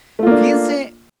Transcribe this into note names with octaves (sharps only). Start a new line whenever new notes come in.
A3 A#3 D4 F4